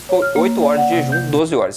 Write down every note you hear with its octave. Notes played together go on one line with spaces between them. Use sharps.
C#5
F6
A#3
D5
F#5
C3
G6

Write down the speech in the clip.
Ficou 8 horas de jejum, 12 horas.